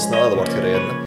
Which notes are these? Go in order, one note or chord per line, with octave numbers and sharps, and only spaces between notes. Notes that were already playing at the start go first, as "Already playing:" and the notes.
Already playing: F3 G#3 C#4
C#5 D#5
C#3 F3 A#3 C#4
B4 C#5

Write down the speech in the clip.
snelheden wordt gereden. Hè.